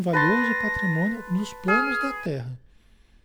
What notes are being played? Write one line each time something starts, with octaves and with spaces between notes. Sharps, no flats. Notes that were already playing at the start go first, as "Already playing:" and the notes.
B4 A5 C6 A#6
G#4 F6